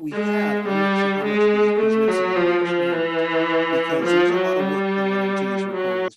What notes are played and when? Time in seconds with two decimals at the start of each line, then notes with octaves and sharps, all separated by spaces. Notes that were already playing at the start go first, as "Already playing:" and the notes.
0.12 G#3
0.68 G3
1.24 G#3
1.80 A3
2.08 F#3
2.36 F3
2.64 F3
2.92 E3
4.03 F3
4.32 F#3
4.60 G3
5.72 F#3